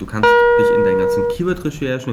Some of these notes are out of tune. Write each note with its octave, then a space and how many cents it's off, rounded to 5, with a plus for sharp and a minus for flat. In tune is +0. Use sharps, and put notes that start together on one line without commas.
A#4 +40